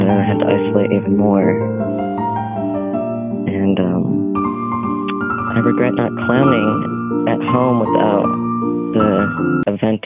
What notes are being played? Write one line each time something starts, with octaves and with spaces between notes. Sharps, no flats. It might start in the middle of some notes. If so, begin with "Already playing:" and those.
Already playing: A2
G5
G3 D4 A4
A#4
A2
G3 D4
A2 A#4
C5
G3 D4 E5
F5
A2 A#5
G5
G3 D4 E5
D5
A#2 E5
G3 D4
A#2
G3 D4
D6
A#2 C6
C6
G3 D4 D6
A#2 F6
E6
D6
E6
G3 D4
A#2
F6
F3 A#3 D4
D6
E6
A#2 D6
F3 A#3 D4
A#2 C6
F3 A#3 D4 A#5
A#2 D6
F3 A#3 D4
E2 E6
F6
D3 F3 C4 E6